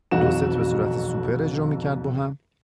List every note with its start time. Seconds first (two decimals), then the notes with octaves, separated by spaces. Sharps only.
0.11 E1 B1 F2 F#4 F5 E7